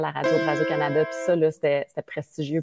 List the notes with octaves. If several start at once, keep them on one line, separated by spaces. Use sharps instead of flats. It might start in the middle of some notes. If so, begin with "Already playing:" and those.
E4 C5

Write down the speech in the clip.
la radio de Radio-Canada. Puis ça, là, c'était prestigieux.